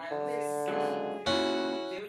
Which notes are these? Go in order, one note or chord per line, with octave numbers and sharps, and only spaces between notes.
D3
C#2 F#3 G#4
A#2 C#3 C#4 E4 F#4 F#5